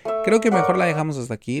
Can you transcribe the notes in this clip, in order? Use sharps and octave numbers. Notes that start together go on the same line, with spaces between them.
A3 E5
A#4 C#5 D5 F#5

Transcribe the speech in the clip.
Creo que mejor la dejamos hasta aquí.